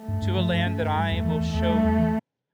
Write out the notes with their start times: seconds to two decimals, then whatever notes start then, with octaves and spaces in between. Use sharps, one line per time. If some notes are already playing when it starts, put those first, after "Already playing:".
Already playing: A3
0.08 G2
0.22 G2
0.37 F3
0.52 G2
0.66 C#4
0.81 G2
0.96 G2
1.10 E2 A3
1.25 E3
1.40 E2
1.54 E2 A3
1.69 G3
1.84 E2
1.98 E3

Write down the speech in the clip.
to a land that I will show you.